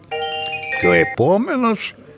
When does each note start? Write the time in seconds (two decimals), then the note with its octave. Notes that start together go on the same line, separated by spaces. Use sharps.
0.11 A#4 D#5 G5 F7
0.22 G7
0.32 F7
0.42 F7
0.52 D#7
0.63 D7
0.72 C5 G5 A#6
0.83 C7
0.94 A#6